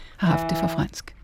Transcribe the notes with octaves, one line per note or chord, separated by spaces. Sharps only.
E3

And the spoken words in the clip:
har haft det fra fransk.